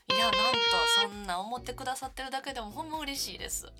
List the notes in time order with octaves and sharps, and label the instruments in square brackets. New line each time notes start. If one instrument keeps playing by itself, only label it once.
[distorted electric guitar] C5
C5
A#4